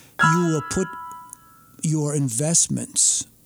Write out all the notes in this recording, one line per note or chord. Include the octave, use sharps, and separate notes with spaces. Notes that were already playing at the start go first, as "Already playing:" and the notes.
B5 E6 F6 G#6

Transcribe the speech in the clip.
you will put your investments